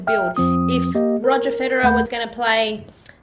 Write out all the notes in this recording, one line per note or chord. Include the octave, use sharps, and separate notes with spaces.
E5 G5 F6
F2 F3 C4 D#6
A#3 G4 D#5
A#4
D#2 A3 F#5 B5 G6